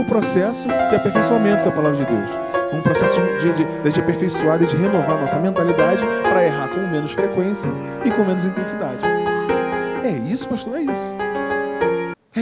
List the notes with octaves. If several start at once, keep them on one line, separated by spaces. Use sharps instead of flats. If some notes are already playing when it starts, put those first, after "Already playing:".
Already playing: F3 A#3 G5
C4
C4 E5
F5
E5
E3 C#5
E5
C#4 C#5
C#5
E5
F4 F5
E5
F4 C#5
C5
A#4
G3 C5
A#4
E3
E3
G4
C4 G#4
A#4
G3 C5
F5
E5
C#5
F5
G3 E5
C#5
A#4
A#3 C5
A#4
F4 G#4
F4
G3 A#4
C#3
G4
G#3 G#4
G#3
F3 G#4
G#4
C4 A#4
G#4
C4
C4
G3 G4
G#4
C#4
G#4
F3 A#4